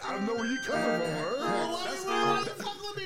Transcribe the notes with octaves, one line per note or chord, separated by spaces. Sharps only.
C4 G4 F6
G6
A#3 D#4 G4 F6
A#3 F4 G#4
A#3 F4 G#4 D#6